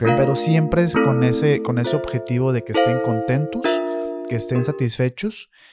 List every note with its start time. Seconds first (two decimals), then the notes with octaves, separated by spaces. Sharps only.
0.05 A3 D4 F4 A#4 F5
0.95 A3 C4 E4 A4
1.84 F4 A4 C5 E5
2.74 E4 A4 C5 F5
3.64 D4 F4 A#4 E5
4.55 D4 G4 A#4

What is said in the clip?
pero siempre con ese, con ese objetivo de que estén contentos, que estén satisfechos